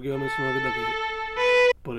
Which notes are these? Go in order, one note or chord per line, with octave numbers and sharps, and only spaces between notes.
A4
B4